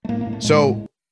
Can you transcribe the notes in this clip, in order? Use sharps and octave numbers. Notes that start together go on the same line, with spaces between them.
A3
A2 A#3
A#3
A2
A3
A2 G#3
A2